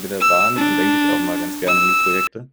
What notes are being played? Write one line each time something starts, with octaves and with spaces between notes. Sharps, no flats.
E6
D4
E6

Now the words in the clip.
mit der Bahn, dann denke ich auch mal ganz gerne um die Projekte.